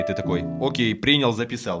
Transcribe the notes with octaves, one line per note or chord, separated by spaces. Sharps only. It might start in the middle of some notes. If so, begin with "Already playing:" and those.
Already playing: D5 E5
E2 C#3 E3